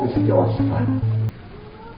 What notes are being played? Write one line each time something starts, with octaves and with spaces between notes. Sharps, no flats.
A2 D4
A2 C#4
B3
C4
A2